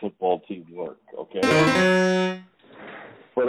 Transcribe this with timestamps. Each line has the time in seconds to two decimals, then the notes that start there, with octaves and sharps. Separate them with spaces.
1.43 C4
1.51 D#3
1.59 E4
1.67 C4
1.75 F#3